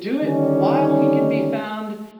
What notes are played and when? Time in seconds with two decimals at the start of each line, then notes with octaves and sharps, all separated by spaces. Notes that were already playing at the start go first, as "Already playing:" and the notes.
0.22 D3 D#3 G3 C#4 D#4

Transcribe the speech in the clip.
do it while he can be found,